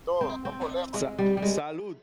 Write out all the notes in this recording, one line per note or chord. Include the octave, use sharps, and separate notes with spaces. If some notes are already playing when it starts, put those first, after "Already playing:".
C4
C4
G#3
G3
G3
G#3